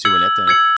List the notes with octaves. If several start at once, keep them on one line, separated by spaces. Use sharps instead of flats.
E6 G#6 C#7 F#7
E6 G#6 C#7 F#7